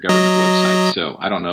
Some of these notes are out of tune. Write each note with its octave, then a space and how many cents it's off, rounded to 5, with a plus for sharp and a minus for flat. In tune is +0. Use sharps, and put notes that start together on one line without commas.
F#3 +0 D#5 +0 A#5 -10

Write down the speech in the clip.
government website. So I don't know